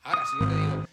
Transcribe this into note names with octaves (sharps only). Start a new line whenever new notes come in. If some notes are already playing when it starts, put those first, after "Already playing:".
D#6
G#1